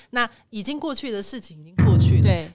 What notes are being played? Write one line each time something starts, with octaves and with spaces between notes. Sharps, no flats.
F#2 A#2 C#3 E3